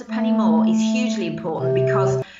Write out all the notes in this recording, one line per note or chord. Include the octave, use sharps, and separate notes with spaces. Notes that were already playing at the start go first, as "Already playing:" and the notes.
A3
C3